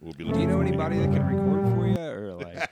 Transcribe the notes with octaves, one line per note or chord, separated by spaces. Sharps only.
F1 F2 C#3 A3
G3
G1 F2 C#3
A#1 A#2